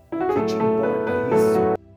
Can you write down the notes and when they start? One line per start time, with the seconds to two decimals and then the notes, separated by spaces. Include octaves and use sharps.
0.12 E4
0.21 F#4
0.29 G#4
0.36 A2 F#3 A3 A4
0.60 A3 A4
0.83 B3 B4
1.07 B3 B4
1.31 A2 F#3 A3 A4
1.55 F#3 F#4